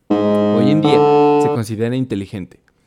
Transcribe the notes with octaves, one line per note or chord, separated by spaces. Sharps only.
G#2
D3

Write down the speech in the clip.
Hoy en día se considera inteligente,